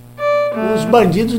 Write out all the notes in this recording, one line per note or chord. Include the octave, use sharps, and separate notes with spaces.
D5
A3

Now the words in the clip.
os bandidos